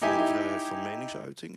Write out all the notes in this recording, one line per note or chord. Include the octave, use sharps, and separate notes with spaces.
D#4 E4 G4 E5 G#5